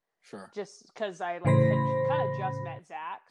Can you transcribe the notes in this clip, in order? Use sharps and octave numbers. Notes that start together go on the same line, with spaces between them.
A2 C#3 E3 C5 B5 A#6